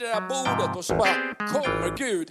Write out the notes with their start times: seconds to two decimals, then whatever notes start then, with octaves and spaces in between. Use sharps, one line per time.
0.14 F#3
0.45 G#2 C3 F3 G5
0.90 G#1 E2
1.04 B3 C4 G4 G#4 C5 D5
1.40 G#3
1.63 G#1 E3 F4 G5